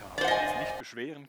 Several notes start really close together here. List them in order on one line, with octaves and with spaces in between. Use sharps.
D5 C5 F#5 D#5 G#5